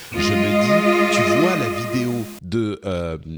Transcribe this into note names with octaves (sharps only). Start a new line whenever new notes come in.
G#3 F4 D#5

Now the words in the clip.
je me dis, tu vois la vidéo de euh,